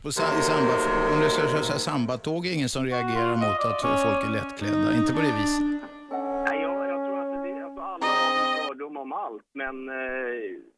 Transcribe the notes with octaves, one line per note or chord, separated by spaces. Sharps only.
C3 D#3 F#3 A3 A#3
F#4
F4
D#5
D5
C#4
D#4
D4
C#4 A4 D#5 F#5
C4 D4 G#4 D#5 A#5